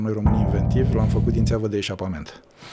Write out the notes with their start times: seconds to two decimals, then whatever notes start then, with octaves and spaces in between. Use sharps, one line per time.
0.25 D#1 A#1 G3